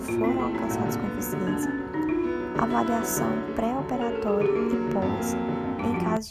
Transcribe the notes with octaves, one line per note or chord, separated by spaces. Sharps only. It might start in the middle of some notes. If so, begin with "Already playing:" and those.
Already playing: F#3 A3 C4
A#2 F4
C4 E4
A3 E4
F#3 E4
A3
A#2 A#3
D3
B3
F#3
D3
D3 D4
B3 C#4
F#3
D3 D#4
E4 F4
B3
F#3
D3
E4
B3
F#3
D3
C#4
A3
F#3
D3
C#4
A#4
A3
A4
F#3 G#4
D3 G4
A#3 F#4
F#3
D3
F2
A#3
F#3
D3
F2
G2 F#4
F3 F#4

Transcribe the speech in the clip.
foram alcançados com eficiência, avaliação pré-operatória e pós em caso